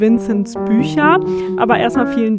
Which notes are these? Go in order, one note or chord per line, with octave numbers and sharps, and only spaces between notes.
G3
A#3
G3
D#3
F#3
F#3
F#3
E3
C#4